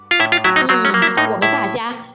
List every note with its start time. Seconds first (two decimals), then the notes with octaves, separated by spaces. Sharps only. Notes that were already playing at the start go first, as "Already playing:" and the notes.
0.11 F4
0.20 A2 E4
0.32 F4
0.44 F#3 E4
0.56 D#4
0.69 F#3 C4
0.85 C#4
0.94 A#3
1.02 E4
1.17 A2 D#4
1.42 A2 E4